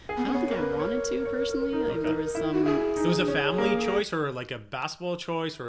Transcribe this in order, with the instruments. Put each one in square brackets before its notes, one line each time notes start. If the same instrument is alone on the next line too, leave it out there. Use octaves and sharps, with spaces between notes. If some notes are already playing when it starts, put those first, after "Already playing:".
[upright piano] G#4
[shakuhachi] B3
C#4
[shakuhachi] B3 [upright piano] C#5
[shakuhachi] A#4
[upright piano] B4
C#5
C#5
D#4
D#4
E4
[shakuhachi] F#4
[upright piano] E4 [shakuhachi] G#4
[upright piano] D#4
C#4
A#3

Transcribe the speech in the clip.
I don't think I wanted to personally. Okay. There was some, some, It was a family choice, or like a basketball choice, or